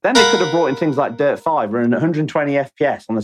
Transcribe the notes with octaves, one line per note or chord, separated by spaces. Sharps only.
A#4 F5 F#5 B5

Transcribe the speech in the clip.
Then they could have brought in things like Dirt 5 running 120 FPS on the